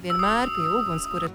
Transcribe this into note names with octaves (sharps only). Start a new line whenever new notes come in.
E6
D#6